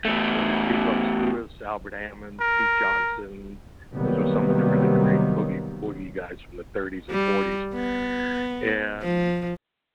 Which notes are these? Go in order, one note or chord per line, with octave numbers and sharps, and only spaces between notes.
E2 A3
A#4
C3 D#3 F#3 G3 A#3 B3
G3
B3
F3